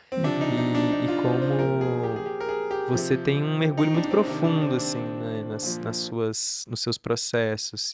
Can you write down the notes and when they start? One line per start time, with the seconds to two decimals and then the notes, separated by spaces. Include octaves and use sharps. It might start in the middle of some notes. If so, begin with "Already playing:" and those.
0.12 C4
0.24 C3 F3 D4
0.41 D#4
0.57 D#4
0.75 D4
0.92 D#4
1.08 F4
1.25 C5
1.42 C5
1.59 A#2 F3 A#4
1.81 G#4
2.03 G4
2.16 G#4
2.26 G4
2.41 A#4
2.49 G#4
2.71 G4
2.93 C3 F3
3.77 D#4
3.94 D4
4.04 D4
4.11 C4
4.27 C3 D#3 D4
4.44 D4
4.62 C4
4.78 D4
5.63 A#2 F3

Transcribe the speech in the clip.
Uhum. e, e como você tem um mergulho muito profundo, assim, né, nas, nas suas, nos seus processos.